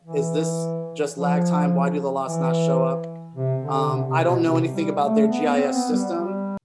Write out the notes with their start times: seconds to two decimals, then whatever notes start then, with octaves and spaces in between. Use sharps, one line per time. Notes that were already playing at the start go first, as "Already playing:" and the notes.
0.04 E3
1.14 F3
2.24 E3
3.35 C3
3.62 D3
3.90 C3
4.08 C3
4.27 B2
4.45 C3
4.72 G3
5.00 A3
5.27 B3
5.55 C4
5.74 B3
5.92 G3
6.11 G3